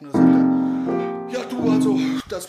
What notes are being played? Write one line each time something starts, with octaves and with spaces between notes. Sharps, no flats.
F2 C3 G3 A#3 D#4
F3 A#3 G4
F2 C3 D#3